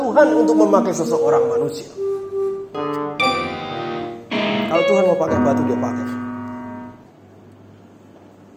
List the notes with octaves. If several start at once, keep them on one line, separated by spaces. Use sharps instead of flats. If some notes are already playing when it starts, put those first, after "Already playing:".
D#4
A#3
A#4
G4
G4
D3 G#4
F2 B3 C4 D#4 G4 C5 D6 D7
A#2
G#3 A#3 D#4 E4
C#5
G#2 B2